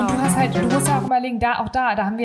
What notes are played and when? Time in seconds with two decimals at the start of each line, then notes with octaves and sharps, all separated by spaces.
0.09 C#3
0.24 F3 F#3 F#4
0.39 C#3
0.55 F3 F#3 F4
0.70 C#3 F#3 F#4
0.85 C#3 G3 G4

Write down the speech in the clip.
Und du hast halt, du musst ja auch überlegen, da, auch da, da haben wir